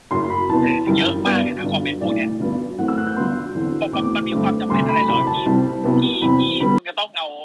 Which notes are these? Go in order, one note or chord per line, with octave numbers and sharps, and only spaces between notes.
F#1 F#2 F#3 C6
B5
E2 C3 E3 B3 A5
G1 F#2 E3 G3
G2 F#3 B3 D5
G1 G2 D3 F#3
B1 A2 E3 A3 D5
G1 G2 F#3 B3
F#2 E3 A3 C4 F#5
E6
F#6
G6
G1 G2 F#3 B3 C6
E2 D3 F#3 C4
E2 B2 A3 C4 D6
G2 D3 A3 C4
D2 C3 G3 C6
B5
C2 C3 F#3 C4 B5
A5
C2 C3 G3 C4
C2 C3 F#3 B3
E2 C3 F#3 C4 B5
D3 G3 B3 B5